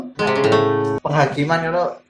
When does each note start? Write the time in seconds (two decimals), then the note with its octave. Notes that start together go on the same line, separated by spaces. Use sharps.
0.19 G#3
0.27 C3
0.35 C#3
0.44 A2
0.52 A3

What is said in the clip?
nek penghakiman itu